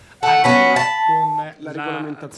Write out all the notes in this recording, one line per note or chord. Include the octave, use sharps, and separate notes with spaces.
A3 F#5
B3 C#4 F#4 B5
A5